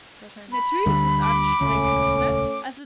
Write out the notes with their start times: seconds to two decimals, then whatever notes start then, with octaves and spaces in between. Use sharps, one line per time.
0.52 B5
0.86 D2 D3 G3
1.21 D6
1.61 D#1 C#2 A3 C#4